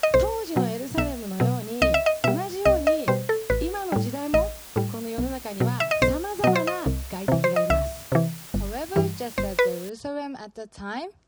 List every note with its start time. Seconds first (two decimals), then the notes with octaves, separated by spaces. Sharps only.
0.03 D#5
0.14 B1 C5
0.56 B2 F#3
0.98 B1 E5
1.40 B2 F#3
1.82 C2 D#5
1.94 E5
2.06 D#5
2.24 B2 G3 E5
2.65 C2 D#5
2.87 D#5
3.08 B2 G3 C5
3.29 A4
3.50 A1 B4
3.92 A2 G3
4.34 A1 D#5
4.76 A2 G3
5.18 B1
5.60 B2 F#3
5.80 E5
5.91 D#5
6.02 B1 C5
6.44 B2 F#3 D#5
6.56 C5
6.67 D#5
6.86 C2
7.28 C3 E3
7.44 C5
7.56 D#5
7.70 C2 E5
8.12 C3 E3
8.54 G1
8.96 G2 E3 G3
9.38 G1 C5
9.59 B4